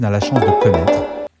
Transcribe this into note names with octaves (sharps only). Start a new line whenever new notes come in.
D4
E4
A4
G#4
B4
E4
D4